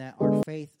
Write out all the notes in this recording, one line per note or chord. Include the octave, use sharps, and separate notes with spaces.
D3 G#3 B3